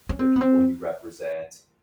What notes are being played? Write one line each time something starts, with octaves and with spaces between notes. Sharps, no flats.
C#4
C4
B3
C4